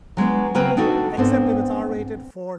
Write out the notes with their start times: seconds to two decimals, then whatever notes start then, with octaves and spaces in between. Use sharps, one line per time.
0.17 F#3 G#3 B3 D4
0.55 C#3 F#3 A#3 C4 B4 G5
0.77 D4 D#4 F#4 A4
1.17 G#2 B3 C4 D4